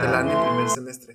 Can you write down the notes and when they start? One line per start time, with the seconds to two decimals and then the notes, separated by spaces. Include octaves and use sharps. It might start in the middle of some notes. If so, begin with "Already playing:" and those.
Already playing: F2 E3
0.25 A3 C6